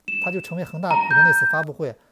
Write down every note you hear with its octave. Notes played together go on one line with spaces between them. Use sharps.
E7
A#5
G6